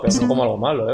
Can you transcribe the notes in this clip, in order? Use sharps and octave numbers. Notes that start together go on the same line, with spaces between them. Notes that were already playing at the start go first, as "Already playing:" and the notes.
G3
C4
B3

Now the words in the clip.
pero no como algo malo, ¿eh?